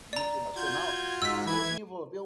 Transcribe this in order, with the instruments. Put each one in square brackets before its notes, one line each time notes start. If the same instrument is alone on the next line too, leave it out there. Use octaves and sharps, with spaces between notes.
[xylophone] D5 A#5
[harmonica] F4 F#4 [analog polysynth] G6 G#6
[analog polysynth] G#2 [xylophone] E6 B6
[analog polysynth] E3 G#6 [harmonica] B4